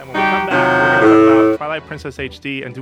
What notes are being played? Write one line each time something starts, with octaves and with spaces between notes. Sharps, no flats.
G3 D#4 F#4 G4
C3 D#3 F3 F#3
A2